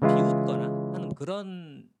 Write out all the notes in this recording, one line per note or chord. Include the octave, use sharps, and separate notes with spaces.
C#3 E3 G#3 E4 F4